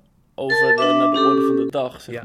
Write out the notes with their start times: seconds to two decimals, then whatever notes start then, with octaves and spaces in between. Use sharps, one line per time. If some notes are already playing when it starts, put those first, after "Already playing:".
0.50 A#4 A5 A6
0.78 D4 B4 E5 D6
1.14 C#4 G4 A4